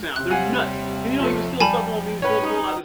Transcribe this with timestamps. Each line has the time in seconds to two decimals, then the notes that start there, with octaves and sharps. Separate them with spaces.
0.16 D#2 C3 C4 F#6
0.30 G3 F5 F#5 G#5
1.19 F2 F3 A3
1.60 G3 G#5 A5 B5
2.22 A2 C#4 B4 C#5
2.43 D#4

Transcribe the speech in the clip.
sounds? They're nuts. Cause you know he was still stuck on he was doing a whole lot of